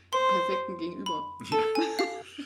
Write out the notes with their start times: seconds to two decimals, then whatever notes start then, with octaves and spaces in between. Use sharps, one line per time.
0.13 C5 C6
1.06 B5
1.52 A4 A5
1.75 G#5
1.99 F5